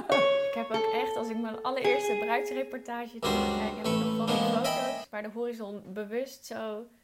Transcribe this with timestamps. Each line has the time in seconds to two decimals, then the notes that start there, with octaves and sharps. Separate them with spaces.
0.12 C#5
0.74 A4
1.84 G#4
3.23 C#2 F#2 G3 D4 F#4 C5
3.85 A1 A3 B4 C#6
4.28 A#2 F3 G#3 B3 D4
4.64 D#5 E5 G5 G#5 B5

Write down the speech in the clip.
Ik heb ook echt, als ik mijn allereerste bruidsreportage terugkijk, heb ik nog van die foto's waar de horizon bewust zo,